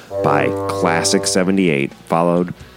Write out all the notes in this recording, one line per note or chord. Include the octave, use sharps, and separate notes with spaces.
G2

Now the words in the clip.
by Klassik 78, followed